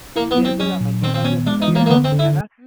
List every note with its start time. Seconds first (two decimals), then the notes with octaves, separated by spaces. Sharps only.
0.16 A#3 E4
0.31 B3
0.38 F#3
0.45 C4
0.60 F#3 C#4
0.81 A#2
1.02 D#3 C4
1.14 C4
1.25 B3 C#4
1.47 G#3 D4
1.62 D#4
1.68 E3
1.75 A#3
1.86 A#3
1.90 D3 B3
2.04 C4
2.12 D3
2.19 E4